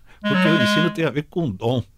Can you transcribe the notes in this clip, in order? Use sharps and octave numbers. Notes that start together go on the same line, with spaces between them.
G#3
F#3
G#3
G#3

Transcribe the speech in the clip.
porque o ensino tem a ver com dom.